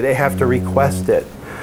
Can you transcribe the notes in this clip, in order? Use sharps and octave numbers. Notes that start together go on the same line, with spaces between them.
F#2